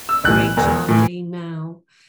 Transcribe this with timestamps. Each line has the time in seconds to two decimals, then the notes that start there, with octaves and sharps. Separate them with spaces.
0.09 E6
0.24 B1 A2 E3 F#6
0.57 E1 E2 E3
0.88 A2 E3